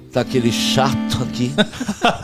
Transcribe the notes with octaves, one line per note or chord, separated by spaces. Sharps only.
A3 C4 D4